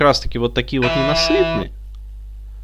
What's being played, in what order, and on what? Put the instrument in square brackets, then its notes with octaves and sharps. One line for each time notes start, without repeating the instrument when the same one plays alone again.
[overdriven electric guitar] B4 E5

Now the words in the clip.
раз таки вот такие вот ненасытные,